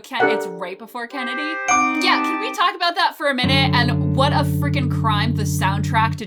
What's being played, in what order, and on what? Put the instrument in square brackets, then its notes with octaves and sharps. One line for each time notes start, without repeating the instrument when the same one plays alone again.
[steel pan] D4 G4 A4 A#4 F#5 G5
[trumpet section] G4 C5
[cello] C4 D#4 [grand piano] F#5 D6 [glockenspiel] D7
[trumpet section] G4 A5
[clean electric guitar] F#2 D3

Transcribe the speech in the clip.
Ken- it's right before Kennedy. Yeah, can we talk about that for a minute and what a freaking crime the soundtrack to